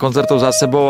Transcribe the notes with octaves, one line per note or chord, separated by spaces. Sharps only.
D#5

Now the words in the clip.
koncertov za sebou,